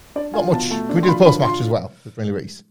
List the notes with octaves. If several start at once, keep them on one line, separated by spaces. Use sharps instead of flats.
D4 D5
F4 G#5
B2 A5
A3 A5
D4
C6
F4 B5
D4 B5
F4 C6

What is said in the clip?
not much. Can we do the post match as well with Brinley Reece?